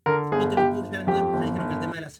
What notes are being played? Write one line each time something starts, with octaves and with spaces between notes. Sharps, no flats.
D3 A#4
G1 G#4
G1 G4
G1
F2 G4
G1
G1